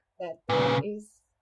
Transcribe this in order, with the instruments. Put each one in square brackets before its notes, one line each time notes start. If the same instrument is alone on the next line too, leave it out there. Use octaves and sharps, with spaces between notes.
[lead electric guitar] A#2 C#3 [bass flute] B4